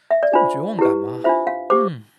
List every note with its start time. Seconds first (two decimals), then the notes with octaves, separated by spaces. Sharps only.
0.11 E5
0.23 D5
0.33 D4 F4 C5
0.79 E4 G4 B4
1.24 D4 F4 C5 E5
1.47 F5
1.70 G4 C5 D6